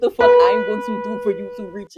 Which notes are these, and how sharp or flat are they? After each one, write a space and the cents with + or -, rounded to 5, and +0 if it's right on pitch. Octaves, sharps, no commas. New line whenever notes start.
B4 -15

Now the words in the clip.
the fuck I'm going to do for you to reach